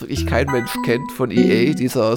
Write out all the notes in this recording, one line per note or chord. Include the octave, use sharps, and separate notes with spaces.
E2 E4
G5 B5 D#6 F#6 B6
B3 B5
F#3 B3 C4 F#4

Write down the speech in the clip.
wirklich kein Mensch kennt von EA, dieser